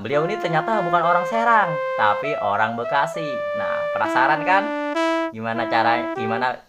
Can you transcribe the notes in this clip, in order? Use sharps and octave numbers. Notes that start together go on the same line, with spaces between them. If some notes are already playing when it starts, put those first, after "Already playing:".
F4
F4
C5
D5
C5
E5
F5
E5
D5
E4
D4
E4
E4
G4